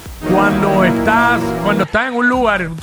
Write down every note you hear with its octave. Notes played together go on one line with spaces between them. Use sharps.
E2 D#3 F#3 A#3 D#4
E4
A#2 A#3
F#2 E3 A#3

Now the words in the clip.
cuando estás cuando estás en un lugar?